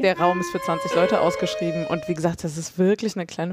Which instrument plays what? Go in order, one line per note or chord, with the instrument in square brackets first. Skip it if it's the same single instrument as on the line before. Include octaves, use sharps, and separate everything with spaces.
[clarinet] F4
[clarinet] C#5 [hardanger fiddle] C6
[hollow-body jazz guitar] A4 B4 C5
[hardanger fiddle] D#5